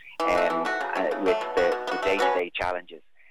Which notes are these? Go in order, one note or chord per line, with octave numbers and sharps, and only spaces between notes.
E3
A3 F#4
E3
A3 F#4
C#3
F#3 A3
C#3
F#3 A3
B2
B3 F#4
B2
B3
F#4
A3
C#4 F#4 B4